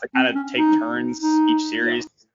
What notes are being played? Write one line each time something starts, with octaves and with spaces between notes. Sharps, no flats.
C4
C#4
D#4
D#4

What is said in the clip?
They kind of take turns each series yeah.